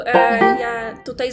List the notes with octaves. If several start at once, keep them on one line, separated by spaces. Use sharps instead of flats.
C5 G5 A#5
G4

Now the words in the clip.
E, mhm. Ja tutaj